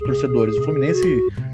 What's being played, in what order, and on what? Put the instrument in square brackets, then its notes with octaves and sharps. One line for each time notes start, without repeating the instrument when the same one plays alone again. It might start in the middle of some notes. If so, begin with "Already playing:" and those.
Already playing: [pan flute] G#4
F#4